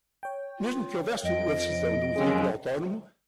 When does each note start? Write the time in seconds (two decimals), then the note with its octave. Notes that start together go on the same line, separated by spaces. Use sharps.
0.23 C#5 G5
0.57 F4
1.23 F2 D#5 D7
2.16 D#2 F#3 G#3 C#4 G#4